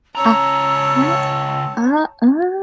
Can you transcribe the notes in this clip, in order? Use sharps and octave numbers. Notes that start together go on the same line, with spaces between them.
C#2 C#4 C#5 A5 A#5 E6